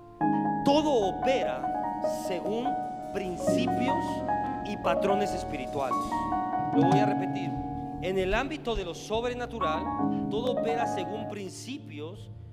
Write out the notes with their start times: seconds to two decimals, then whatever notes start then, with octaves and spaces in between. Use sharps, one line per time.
0.20 D#3 G#3 C#4 G#5
0.33 A#5
0.45 G#5
1.02 F#5
1.22 F#5
1.42 D#5
1.63 F#5
1.74 G#5
1.83 A#5
2.04 D#5
2.25 D#5
2.45 D#5
2.65 F#5
3.40 C#5
3.47 A#2 F#3 A#3 C#4 D#5
3.67 F#5
3.88 A#5
4.08 A#5
4.28 G#5
4.84 C#5
4.96 D#5
5.10 F#5
5.91 C#6
6.11 A#5
6.32 F#5
6.53 F#5
6.73 C#3 A#3 C#4 F#5
6.83 G#5
6.91 F#5
9.61 C#6
9.74 A#5
9.86 G#5
9.99 D#3 G#3 C#4 F#5
10.45 C#5
10.57 D#5
10.69 F#5
10.80 G#5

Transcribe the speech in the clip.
todo opera según principios y patrones espirituales. Lo voy a repetir. En el ámbito de lo sobrenatural, todo opera según principios